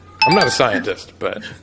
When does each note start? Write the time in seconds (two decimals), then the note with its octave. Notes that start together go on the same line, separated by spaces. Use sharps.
0.22 A5
0.32 G5
0.41 G6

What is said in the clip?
I'm not a scientist, but